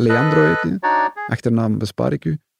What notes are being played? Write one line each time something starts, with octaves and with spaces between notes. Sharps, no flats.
A4 B4 D#5 F#6
D4 D#4 F#4 C#5 D5
G#4